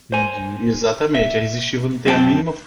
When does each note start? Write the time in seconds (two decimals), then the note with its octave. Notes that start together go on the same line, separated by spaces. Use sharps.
0.12 C5 G#5
1.15 E5
2.06 F#2 C4 F4 G#4 G5 A5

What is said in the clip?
Entendi. Exatamente, a resistiva não tem a mínima